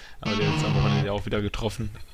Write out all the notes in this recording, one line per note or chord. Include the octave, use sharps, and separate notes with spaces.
A3
D2 D#3
C#2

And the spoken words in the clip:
aber der jetzt am Wochenende ja auch wieder getroffen.